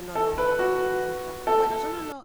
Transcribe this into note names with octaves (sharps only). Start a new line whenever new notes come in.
A4
B4
F#4
A4